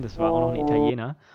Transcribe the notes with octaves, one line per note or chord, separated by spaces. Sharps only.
E3
D3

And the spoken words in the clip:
Das war auch noch ein Italiener.